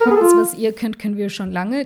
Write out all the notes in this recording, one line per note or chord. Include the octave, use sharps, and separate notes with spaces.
A#4
B3
G#4
A4
F4